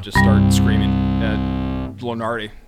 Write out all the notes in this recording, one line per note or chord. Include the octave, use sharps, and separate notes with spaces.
C2 G2 G3